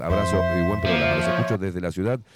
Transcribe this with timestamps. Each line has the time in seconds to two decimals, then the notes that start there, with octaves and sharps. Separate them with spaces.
0.10 F2 C5 E5
0.86 F3 A#3
1.22 C#5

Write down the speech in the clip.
Abrazo y buen programa. Los escucho desde la ciudad